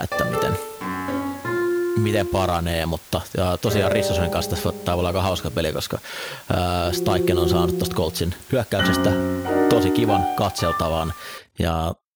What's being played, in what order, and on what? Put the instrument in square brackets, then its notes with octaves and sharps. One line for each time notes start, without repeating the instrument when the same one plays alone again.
[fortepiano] D5
A4
F#2
C#4
[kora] F4
[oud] G#2 G3
[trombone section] F3 F#4
[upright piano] F#2 C4 D6 F#6 A#6 F#7
D4 D#4 F#4 A#4 F#5
F#5 G5
D6 A6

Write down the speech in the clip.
että miten, miten paranee, mutta ja tosiaan Rissasonin kanssa tässä olla aika hauska peli, koska ää, Staiken on saanut tuosta Coltsin hyökkäyksestä tosi kivan katseltavan ja